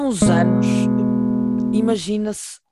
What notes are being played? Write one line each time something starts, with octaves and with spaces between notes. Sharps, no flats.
B2 G#3